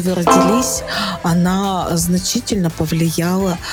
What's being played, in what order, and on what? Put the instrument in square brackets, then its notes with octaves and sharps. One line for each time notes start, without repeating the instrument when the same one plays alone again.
[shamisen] E3 C4 C5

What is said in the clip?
вы родились, она значительно повлияла